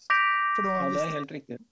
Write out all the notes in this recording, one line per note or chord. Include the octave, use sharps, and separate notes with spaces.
D6 G6 A#6 B6 D7 F7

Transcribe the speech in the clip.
For da, Ja, det er helt riktig.